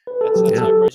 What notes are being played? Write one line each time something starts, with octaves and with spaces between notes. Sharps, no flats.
B4
A4
F#3 G4
A4